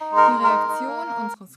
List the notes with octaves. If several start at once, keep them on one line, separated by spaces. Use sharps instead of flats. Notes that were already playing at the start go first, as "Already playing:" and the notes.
Already playing: D#4
G#3
A#4
G#3
A#4
D#4
D#4
A#3
A#3